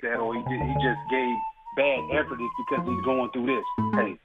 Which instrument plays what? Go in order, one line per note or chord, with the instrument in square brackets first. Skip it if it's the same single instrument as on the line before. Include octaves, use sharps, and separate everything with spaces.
[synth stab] C3 [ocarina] C6
[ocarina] A#5
B5
[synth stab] B2
[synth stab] C3 [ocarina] G#5
[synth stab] D2 D3 [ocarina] A5
[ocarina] G#5
[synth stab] D2 D3
[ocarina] A#5
A5
A#5
A#5
[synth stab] D#2 D#3 [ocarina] B5
[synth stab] E2 E3
[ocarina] C#6
C6
B5
C6
[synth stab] F3
[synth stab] F#2 F#3 [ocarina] C#6
[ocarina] C6
B5
[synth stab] A2 A3 [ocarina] B5
[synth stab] G#3 [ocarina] C6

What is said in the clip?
that or he did, he just gave bad effort is because he's going through this. Hey,